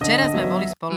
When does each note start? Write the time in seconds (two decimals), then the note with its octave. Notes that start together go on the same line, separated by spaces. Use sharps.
0.01 D3 D#5
0.22 D#5
0.34 F#3 B3 E5